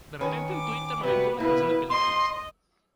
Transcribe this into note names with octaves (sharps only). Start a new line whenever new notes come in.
D#3 C#4 B4
D6
C3 G3 F#4 B4
B2 A#3 E4 B4
D#5 C6